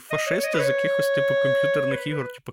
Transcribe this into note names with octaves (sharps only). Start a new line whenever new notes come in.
D#5
C#5
D#5
B4
C#5
B4
B4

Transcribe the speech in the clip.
фашисти з якихось типу, комп'ютерних ігор, типу